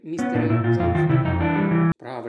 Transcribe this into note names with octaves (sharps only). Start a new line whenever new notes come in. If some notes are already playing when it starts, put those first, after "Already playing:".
B3 C#4
A#2 D4
A#2 E4
A#2 F4
F2 F4
D#3 F4
C3 E4
F2 D#4
E3 D4
G3
E3